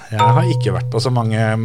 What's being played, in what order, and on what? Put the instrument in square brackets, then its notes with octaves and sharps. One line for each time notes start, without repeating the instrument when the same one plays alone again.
[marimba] B2 A#5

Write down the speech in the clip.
Jeg har ikke vært på så mange